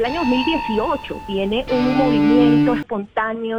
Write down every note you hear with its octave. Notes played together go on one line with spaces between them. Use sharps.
A5 A#5
D3 D4